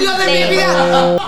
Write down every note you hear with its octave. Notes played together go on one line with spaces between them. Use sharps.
F3
F3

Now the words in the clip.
Dios de mi vida!